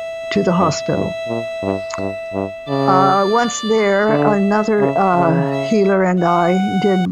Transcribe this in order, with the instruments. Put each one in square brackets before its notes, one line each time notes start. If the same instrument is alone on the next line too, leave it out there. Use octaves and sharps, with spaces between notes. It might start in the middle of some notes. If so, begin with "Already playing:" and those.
Already playing: [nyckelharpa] E5
[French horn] F#2
G2
A#2
G2
G2
G2
[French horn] C#3 [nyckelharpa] D5
[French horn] D3 [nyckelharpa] E5
[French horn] C#3 [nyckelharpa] E5
[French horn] C#3
[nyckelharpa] E5
F#5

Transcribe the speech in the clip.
to the hospital. Uh, once there, another uh, healer and I did